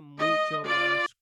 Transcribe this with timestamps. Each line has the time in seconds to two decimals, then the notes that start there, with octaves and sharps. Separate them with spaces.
0.18 D#5
0.66 F4 D5